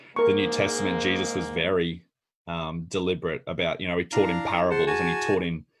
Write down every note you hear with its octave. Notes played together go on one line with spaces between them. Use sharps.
G#2 A#3 A#4 C#6
D4 E4 F5 A#5
G#4 C5 F#5 A5
F#4 G#5 A5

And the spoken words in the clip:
the New Testament, Jesus was very um, deliberate about you know he taught in parables and he taught in